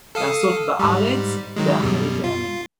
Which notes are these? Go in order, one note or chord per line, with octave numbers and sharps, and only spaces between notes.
A4 F5 D#6
G#2 G3
D#3 F#3 G#3
F#2 B2 G3
F4